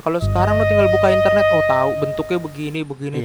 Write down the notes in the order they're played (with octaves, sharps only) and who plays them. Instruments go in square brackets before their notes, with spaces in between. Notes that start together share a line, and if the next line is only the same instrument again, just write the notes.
[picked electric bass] G1 [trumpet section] D#5